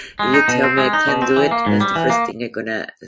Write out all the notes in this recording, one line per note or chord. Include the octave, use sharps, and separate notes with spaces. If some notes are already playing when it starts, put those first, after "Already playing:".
G#3
D#4
B2
C4
G#3
D#4
B2
C4
E3
A#3
G#2
G3
E3
A#3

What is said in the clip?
you, tell me I can't do it, that's the first thing I'm gonna